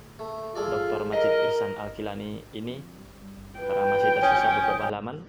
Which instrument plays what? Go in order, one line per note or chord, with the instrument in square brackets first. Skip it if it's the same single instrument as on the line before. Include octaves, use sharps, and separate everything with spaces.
[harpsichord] A3
[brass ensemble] F4 [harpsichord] G#4 A4 D5
[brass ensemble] A#4 [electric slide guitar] D#5
[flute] B4 [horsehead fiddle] G5
[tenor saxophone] C#4 [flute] D#6